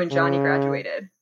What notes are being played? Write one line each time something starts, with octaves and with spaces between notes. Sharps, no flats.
C#3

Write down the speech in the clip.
and Johnny graduated?